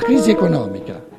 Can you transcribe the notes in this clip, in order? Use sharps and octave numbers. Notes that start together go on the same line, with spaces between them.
A#4
D#4
E4
B4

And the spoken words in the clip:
crisi economica